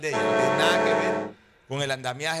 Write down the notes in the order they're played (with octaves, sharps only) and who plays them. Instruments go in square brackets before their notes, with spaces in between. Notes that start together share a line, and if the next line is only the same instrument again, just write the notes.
[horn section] G#2 C#3 F#3 A3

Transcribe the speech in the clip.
de ella, no tiene nada que ver con el andamiaje